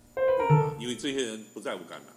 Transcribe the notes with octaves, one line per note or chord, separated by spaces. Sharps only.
C5
B4
A#4
D3 A4